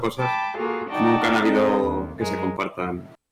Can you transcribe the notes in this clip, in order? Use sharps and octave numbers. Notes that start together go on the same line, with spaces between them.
G5 A5 B5 D6
A#3 F4 F#4 G#4 A4
D#4 F#4 D5 G5 A5 A#5
C4 D4 D#4 A4 D#5
D#2
F#2 G#3 A#4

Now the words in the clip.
cosas nunca han habido que se compartan.